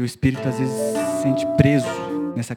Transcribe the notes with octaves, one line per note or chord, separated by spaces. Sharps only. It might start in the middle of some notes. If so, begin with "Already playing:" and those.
A2 C3 A3
D5
F#2 B2 D4 E5
F#2 F3 A#4
D4